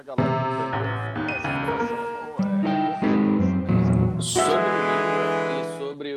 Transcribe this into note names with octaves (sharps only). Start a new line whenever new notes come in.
C3
A1
D#2
D#7
C#2
A#4
A#3
G3
D#4 E4 A4 G5
G#3 C4 D#4 G4 A4 B4
F#2 C4
E2 A#2 F#3
D3 E3 G#3 F#4 E5